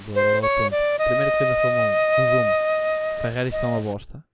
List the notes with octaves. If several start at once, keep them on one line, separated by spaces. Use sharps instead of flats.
C5
C#5
D5
D#5
D#5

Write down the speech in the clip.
blá, blá, blá, pronto. Primeira corrida da Fórmula 1, resumo: Ferrari está uma bosta.